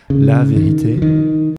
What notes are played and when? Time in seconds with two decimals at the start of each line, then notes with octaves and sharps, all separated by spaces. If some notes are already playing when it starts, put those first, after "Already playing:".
0.10 C#3
0.56 D#3
0.98 F3
1.02 D#3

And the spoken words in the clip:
la vérité,